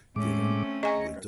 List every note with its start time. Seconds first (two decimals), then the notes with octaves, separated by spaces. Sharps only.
0.16 A2 G#3 A3 C4 C#4 D6
0.83 G#4 D#5 G#5 A#5 C#6